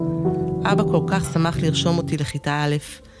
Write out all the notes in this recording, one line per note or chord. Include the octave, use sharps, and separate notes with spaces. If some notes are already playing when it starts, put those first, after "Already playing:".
Already playing: F#1 E2 D3 D4 E4
F#1 F#4
E2 D3 G4
F#1
F#2 C#3 E3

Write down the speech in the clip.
אבא כל כך שמח לרשום אותי לכיתה א',